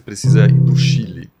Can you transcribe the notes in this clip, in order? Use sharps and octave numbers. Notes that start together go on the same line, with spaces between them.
C3 E3